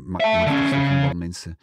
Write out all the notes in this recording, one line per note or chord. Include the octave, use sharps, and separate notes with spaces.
E5 A5
D3 C#4
C#3